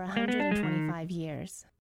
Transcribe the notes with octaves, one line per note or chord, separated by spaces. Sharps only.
A#3
B3
D4
G#3
D#3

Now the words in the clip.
125 years.